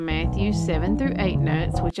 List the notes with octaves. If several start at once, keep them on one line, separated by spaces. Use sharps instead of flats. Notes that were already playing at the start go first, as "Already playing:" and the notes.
D2
B1
G#2
E3
A#1
D4
F3
D2
C#3
D#3
F#1
D#1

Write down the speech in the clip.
Matthew 7 through 8 notes, which